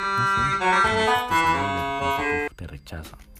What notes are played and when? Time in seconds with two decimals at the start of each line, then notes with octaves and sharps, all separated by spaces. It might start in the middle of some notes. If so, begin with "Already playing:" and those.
Already playing: G3
0.60 F#3
0.72 G3
0.83 A3
0.96 A3
1.07 B3
1.30 E3
1.42 E3
1.54 C#3
2.00 C#3
2.18 D3